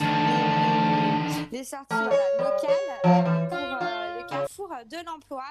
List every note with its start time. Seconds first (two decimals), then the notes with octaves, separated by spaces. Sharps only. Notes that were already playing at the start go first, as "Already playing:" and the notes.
0.01 D2 D3 D#3 A5
1.91 A3
2.11 C#5
2.39 G3
2.68 C#5
3.04 F3
3.26 E3
3.52 F4
3.81 F4
4.31 C#3